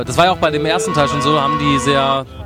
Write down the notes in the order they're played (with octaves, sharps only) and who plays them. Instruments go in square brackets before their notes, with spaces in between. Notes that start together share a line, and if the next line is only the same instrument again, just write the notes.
[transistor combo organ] E3
[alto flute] A4
[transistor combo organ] A#3 B3 [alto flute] C#6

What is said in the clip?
Äh, das war ja auch bei dem ersten Teil schon so, haben die sehr,